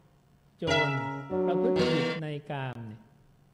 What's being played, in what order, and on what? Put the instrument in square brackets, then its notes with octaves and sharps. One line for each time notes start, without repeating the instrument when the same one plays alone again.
[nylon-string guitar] C#3 C#4 [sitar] A#4 E5
[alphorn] F#3 [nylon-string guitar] D4
[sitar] D#3 A3 [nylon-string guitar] E3 G3 B3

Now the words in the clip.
โจรประพฤติผิดในกามเนี่ย